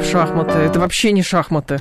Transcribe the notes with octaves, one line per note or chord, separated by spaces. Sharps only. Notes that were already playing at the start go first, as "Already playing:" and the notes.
Already playing: D#3 F#3 D5
F#3
F#2 D5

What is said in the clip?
в шахматы, это вообще не шахматы.